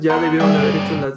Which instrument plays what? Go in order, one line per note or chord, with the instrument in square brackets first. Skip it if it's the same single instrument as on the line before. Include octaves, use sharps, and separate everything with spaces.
[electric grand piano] E2 F#5 C6 [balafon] A#5
[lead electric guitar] D2 E5 [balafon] G3 [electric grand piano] G#4 D5 G5
[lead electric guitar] G2 C#3